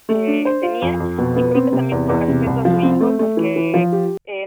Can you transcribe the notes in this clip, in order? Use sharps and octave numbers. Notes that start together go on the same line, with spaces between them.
A3
D4
C5
F4
F2
F2
B2
B3
C4
C3
E2
E2
C3
C2
F3
C4
A3
A3
E3
E3
F3
G4